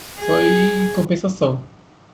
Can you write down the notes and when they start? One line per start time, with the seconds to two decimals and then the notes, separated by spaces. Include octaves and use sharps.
0.20 G#4